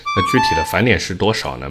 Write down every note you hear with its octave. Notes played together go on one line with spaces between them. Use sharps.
D6
C#6
D6
A5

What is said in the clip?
那具体的返点是多少呢？